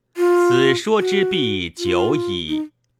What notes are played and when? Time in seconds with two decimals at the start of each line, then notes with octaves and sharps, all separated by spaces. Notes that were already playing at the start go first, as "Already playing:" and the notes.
0.17 F4
0.98 F#4
1.78 F4
2.49 D#4